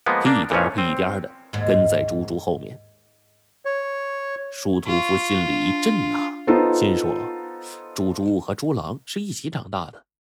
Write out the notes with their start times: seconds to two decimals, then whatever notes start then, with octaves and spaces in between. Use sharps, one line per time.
0.06 F3 G#3 A#3 B3
0.26 A#3 D4
0.50 A#2 E3 F3 C#4 C#5
0.78 C4
1.53 D#2 G#2
3.65 C#5
4.87 F4 C#6
5.48 D4
6.47 B3 D#4 F4 A4 C5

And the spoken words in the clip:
屁颠屁颠的跟在猪猪后面。舒屠夫心里一震呐，心说：猪猪和猪狼是一起长大的，